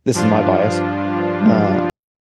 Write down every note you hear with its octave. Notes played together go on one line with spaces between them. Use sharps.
G2 F3 D4 F4